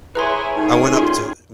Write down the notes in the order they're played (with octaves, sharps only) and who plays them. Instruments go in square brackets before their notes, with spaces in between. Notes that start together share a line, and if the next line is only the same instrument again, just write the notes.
[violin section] E4 C#5 G#5 [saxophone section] G#4 [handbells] B4 A#5 C6
[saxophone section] D#3 G3 A3 [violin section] C#4 G#4 [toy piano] D#4
[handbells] F4 C6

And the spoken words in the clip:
I went up to